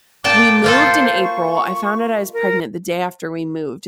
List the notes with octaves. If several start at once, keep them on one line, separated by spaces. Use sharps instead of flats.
A#2 G5 A5 D6
A#3 F4 A4 C5
C#6
A#4